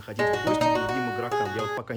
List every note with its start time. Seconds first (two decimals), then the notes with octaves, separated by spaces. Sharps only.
0.19 G#3
0.33 F#4
0.47 D#4
0.61 D#4
0.75 F#4
0.89 F#4
1.31 G#4
1.45 F#4
1.59 G#4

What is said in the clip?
ходить в гости к другим игрокам. Я вот пока